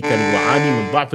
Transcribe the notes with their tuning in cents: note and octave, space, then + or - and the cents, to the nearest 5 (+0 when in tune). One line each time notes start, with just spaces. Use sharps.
D3 +10